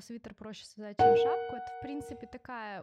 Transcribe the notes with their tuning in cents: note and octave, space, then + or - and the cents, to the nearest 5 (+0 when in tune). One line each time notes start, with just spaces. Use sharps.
A#4 +0 F#5 +0